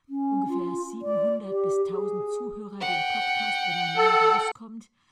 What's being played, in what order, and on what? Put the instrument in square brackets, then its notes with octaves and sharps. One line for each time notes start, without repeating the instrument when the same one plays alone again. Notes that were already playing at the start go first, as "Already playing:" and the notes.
[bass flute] C#4
F4
D5
G4
G#4
[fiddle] F#5 G5
[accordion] A4